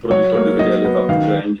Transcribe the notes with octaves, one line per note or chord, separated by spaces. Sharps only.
F#3 C#5
A#3
F#3 D#5
B3
D#3 F5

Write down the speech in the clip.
produtor deveria levar para o gerente